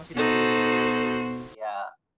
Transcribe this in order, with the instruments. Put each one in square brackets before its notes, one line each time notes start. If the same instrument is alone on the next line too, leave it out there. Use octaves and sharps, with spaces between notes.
[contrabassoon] B2 [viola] D#4 A4 [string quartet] F#4 C5